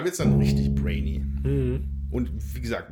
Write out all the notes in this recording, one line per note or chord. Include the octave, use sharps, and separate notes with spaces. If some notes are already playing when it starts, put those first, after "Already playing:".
G#1 C#2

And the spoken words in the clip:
wird es dann richtig brainy. Mhm. Und wie gesagt,